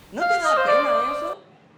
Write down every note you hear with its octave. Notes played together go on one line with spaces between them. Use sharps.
F5
D#5
C5
D5